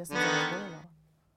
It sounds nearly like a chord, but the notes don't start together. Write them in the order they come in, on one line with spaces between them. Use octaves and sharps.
D3 B3 D#3